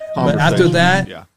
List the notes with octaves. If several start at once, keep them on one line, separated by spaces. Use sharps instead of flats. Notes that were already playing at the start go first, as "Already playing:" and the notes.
Already playing: D#5
F3
D#3
C3 F3
F4
D#4
C4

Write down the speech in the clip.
But after that, yeah.